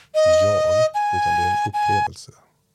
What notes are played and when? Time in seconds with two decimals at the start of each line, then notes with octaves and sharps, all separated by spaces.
0.15 D#5
0.94 G#5
1.74 G#5